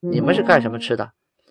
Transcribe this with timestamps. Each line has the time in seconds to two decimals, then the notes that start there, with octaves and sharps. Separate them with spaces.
0.03 F3
0.13 D3
0.23 C#4
0.33 A#3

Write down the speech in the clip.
你们是干什么吃的？